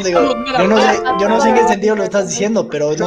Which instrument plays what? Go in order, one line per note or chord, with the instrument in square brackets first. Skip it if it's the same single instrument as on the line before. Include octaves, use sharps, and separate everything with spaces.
[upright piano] D5 F5 [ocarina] D6 E6
[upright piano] A4 C5
G4 A#4
F4 A4
[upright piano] E4 G4 [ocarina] C6
[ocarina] A#5
A5
[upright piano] G4
[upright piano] F4 A4 [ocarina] A5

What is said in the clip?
Digo, yo no sé, yo no sé en qué sentido lo estás diciendo, pero no